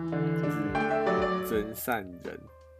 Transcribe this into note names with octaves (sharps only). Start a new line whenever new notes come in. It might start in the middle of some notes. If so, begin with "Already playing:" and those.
Already playing: E3
D3
D4
A3 G5
E5
F#3 D5
D5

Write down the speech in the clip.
就是真善人。